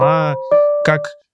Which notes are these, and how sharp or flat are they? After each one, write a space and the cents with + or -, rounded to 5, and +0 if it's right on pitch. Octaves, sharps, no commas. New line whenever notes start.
C5 +15 B5 -35
D5 +0 D6 +0